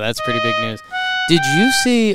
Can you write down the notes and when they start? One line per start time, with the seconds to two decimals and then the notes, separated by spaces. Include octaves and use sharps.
0.20 D#5
0.93 F#5
1.37 G5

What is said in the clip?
that's pretty big news. Did you see